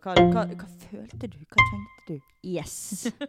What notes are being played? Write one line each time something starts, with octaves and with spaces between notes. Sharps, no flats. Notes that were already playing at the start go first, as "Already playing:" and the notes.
F3
C6